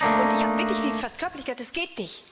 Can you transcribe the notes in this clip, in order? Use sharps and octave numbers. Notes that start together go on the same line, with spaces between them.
A3 A#3 D4 D#4